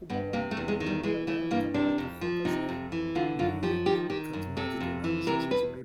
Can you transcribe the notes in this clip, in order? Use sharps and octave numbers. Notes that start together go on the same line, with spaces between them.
G2 B3
C3 A#3
A3
E2
G#3
D#3
G3
E3 G#3
E3 A3
G2 A#3
C3 D4
F2
F3
C3 D#4
F2
E3
D3 F4
F#2 F4
F3 G4
D#3 G4
D#3 G4
F#2
C3 A4
F2
E3
C3 A#4
E2 B4